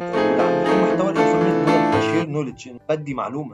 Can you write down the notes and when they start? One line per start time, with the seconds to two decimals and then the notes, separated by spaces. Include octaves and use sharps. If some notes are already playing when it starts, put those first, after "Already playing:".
Already playing: F3
0.13 A3 C4 D#4 G#4
0.39 F3
0.64 A3 C4 D#4 G#4
0.90 E3
1.15 A3 D4 F4 A4
1.41 E3
1.67 A3 D4 F4 A4
1.92 A2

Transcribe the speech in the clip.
تبقى موجودة عندك. المحتوى ال information إن أنا بشير knowledge بدي معلومة.